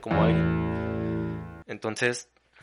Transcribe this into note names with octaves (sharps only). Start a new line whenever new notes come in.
A1 E2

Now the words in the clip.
como alguien. Entonces,